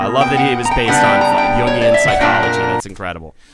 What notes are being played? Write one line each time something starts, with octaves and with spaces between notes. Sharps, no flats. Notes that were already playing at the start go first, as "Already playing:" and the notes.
Already playing: B2 A#3
G5
F#5
A#5
G5
C#3 G3 B3 D4 F#5
G5
A#5
A#5
G5
C#5
D5
E5
F#5
A#2 A#3 D4 G5
A#4